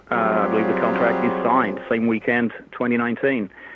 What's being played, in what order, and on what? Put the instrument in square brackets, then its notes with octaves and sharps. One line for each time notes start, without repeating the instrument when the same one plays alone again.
[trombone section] F#3 G3 C4 F4 G4 G#4